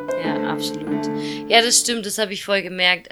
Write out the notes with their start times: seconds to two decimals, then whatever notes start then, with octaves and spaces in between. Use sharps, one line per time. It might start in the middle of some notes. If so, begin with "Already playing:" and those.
Already playing: D3 B4
0.08 C5
0.24 D3 A3
0.87 D3 A3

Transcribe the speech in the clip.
Ja, absolut. Ja, das stimmt, das habe ich voll gemerkt.